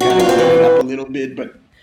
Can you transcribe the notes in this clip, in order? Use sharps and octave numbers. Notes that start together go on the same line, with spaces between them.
F#4
F#3
F4
C4
E3